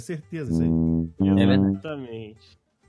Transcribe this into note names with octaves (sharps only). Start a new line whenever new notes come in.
E2
G2